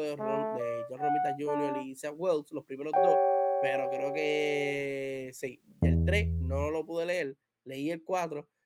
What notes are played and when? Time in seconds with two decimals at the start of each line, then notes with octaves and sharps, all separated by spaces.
0.19 A3
0.59 D5
1.00 F#5
1.47 D4
2.93 G4 C#5 F#5 G5
5.82 E2